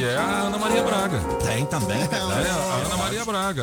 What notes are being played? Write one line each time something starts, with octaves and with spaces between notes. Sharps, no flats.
F#2 C#3 F#3 A#3 G#4
G#4
A#4
F#2 C#3 F#3 A#3 C5
C#5
F#4
G#4
C3 F#3 C4 A#4
C3 F#3 C4
F3 G#3 C#4 C5